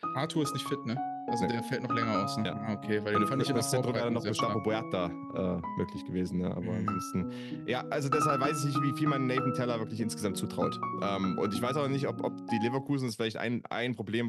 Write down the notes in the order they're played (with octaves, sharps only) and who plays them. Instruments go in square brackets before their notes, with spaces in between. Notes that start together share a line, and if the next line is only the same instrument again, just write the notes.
[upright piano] E3 D#6
C#4
D#6
C#3 C#6
C#4 F#5
A#3 G#5
A#3
C#4 D#6
E6
D#6
C#3
C#3
G#3
E3 D#6
C#3
C#3
E3
C#3 C#6
E3
C#4
B2
G#3 B5
C#4
G#3
B2
C#4 E6
B2
D#3
B3
D#3 E6
D#6
E6
D#3 E6
D#3 D#6
D#3 D#6
B3 E6
D#3
A#3
F#3
A#2 D#6
C#6
F#3
D#6
A#3 E6
E6
A#2
D#6
F#3
C#4
C#4 G#5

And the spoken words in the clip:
Arthur ist nicht fit, ne? Also nee. der fällt noch länger aus, ne? Ja. Ah, okay, weil den fand ich in der wäre noch Gustavo Boerta äh, möglich gewesen, ne? Aber mhm. ansonsten, ja, also deshalb weiß ich nicht, wie viel man Nathan Teller wirklich insgesamt zutraut. Ähm, und ich weiß auch nicht, ob, ob die Leverkusen ist vielleicht ein, ein Problem,